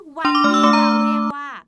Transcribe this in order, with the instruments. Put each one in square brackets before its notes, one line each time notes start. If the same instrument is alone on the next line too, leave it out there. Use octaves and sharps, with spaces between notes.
[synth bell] D4 C6
D6
A3 F6
E6
A3 D6
A#5